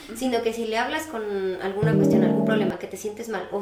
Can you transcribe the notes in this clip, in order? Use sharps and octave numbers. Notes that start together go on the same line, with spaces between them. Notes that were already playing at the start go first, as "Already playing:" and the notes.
D#3
G3
C#4
A3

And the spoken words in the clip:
Sino que si le hablas con alguna cuestión, algún problema, que te sientes mal, o